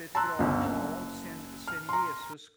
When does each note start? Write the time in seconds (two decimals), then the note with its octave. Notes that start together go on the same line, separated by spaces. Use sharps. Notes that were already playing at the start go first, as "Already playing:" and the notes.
0.15 A5 A#5 C6 E6 F#6
0.39 G1 C#2
0.64 F#1
1.68 F6
1.89 A#5 C6